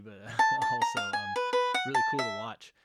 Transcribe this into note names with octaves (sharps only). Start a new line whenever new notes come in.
A5
A5
A#5
F5
G#5
B4
B4
F#5
A5
E5